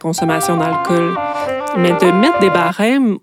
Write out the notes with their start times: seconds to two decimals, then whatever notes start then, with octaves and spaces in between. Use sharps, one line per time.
0.18 G5
0.28 G4 F5
0.43 G5
0.58 F4 F5
0.73 C6
0.87 G4 G5
1.16 D4 F5
1.35 D4
1.41 D5
1.46 C4 C5
1.60 D4
1.75 C4 A#4
1.83 G4
1.90 D4 A#4
2.00 D4
2.05 F4
2.34 D5
2.43 F5
2.51 D5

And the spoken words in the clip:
consommation d'alcool. Mais de mettre des barèmes